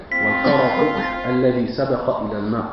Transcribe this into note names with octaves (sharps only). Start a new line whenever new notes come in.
C4 F4 B6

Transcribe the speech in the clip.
والفرط الذي سبق إلى الماء